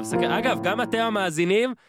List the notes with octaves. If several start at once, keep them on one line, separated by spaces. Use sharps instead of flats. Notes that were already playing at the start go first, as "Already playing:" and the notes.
Already playing: A2
F3 A#3 F4
A2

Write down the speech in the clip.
מסכם, אגב, גם אתם המאזינים,